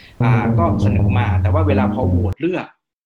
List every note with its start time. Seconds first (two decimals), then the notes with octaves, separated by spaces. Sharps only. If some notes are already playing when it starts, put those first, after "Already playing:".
0.20 B2
0.33 A#2
0.45 A#2
0.58 F#2
0.66 G#2
0.74 F#2
0.82 G#2
0.91 F#2
0.99 G#2
1.07 F#2
1.15 G#2
1.23 F#2
1.70 G#2
1.87 A#2
2.03 F#2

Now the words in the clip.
อ่าก็เสนอมา แต่ว่าเวลาพอโหวตเลือก